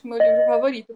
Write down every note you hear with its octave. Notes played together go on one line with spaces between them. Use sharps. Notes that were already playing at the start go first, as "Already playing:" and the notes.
D#5